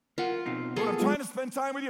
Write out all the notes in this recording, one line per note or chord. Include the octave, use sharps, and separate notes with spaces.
F4 A#4 F#5
B2 C4 D#4
A#3 B3 G#4 A4
F#3 G#3 F4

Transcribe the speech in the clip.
Lord, I'm trying to spend time with you.